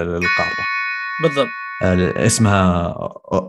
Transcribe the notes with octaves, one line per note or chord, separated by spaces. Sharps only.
C#6 F#6 A6 A#6 C#7 D#7